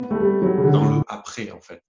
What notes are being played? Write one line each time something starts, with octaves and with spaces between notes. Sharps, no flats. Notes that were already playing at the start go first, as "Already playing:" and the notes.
Already playing: B3
A3
G3
F#3
C#3
D3
A2